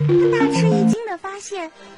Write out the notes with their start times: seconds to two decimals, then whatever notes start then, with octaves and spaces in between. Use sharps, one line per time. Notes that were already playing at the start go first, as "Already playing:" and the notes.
Already playing: D3
0.09 F4
0.24 A#4
0.40 C#4
0.56 E3
0.71 A3